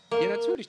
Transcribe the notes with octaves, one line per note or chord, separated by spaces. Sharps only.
A#3